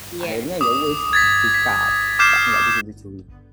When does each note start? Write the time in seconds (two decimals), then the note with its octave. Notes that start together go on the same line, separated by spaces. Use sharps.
0.61 D6 D#6
1.13 G#6 A6 B6
1.54 B6
2.19 D6 F6 G6 C7 E7